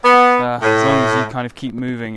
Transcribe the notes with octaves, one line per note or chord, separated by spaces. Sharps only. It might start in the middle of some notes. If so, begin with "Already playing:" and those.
B3
A2